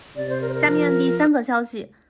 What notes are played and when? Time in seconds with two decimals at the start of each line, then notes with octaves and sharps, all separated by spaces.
0.16 C3 D5
0.30 C5
0.42 A#4
0.49 C5
0.54 A#4
0.66 F3